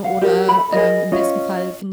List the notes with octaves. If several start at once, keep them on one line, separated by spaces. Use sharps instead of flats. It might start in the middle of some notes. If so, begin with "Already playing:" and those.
F5 F#5
G4 A#4
A4 B5
G#4 A#4 D#5
C#4 F4 D#5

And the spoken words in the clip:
oder ähm, im besten Fall finde